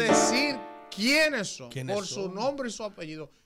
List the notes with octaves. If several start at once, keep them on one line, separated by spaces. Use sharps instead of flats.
A3 D4 D#4 F4 F#4 A4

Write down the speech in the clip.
decir quiénes son, ¿Quiénes por su nombre y su apellido.